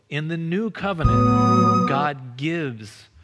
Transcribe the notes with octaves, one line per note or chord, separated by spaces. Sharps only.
A2 F#3 A3 B3 D#6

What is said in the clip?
In the new covenant, God gives